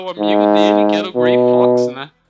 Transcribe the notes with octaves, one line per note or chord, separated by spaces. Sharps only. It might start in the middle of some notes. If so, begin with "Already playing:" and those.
G#2
B2